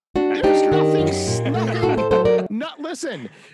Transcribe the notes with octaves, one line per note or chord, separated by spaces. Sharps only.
D4 F#4
D4 D#4 G4
D#3
F#2
A#2
A3
A2 F#4 A4
A4 C5
F#3 A4 C5
A#4 D5